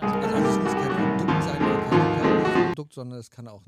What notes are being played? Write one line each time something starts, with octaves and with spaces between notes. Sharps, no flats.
C2 G#3 G#4
A#4
A3 A4
C3 D#3 G3
G3 G4
C2 F#4
G4
F#3 F#4
C3 D#3 G3
D#2 F3 F4
D3 F3 G#3 C4
D#2 F3 F4
D3 F3 G#3 C4
F#4
F3 F4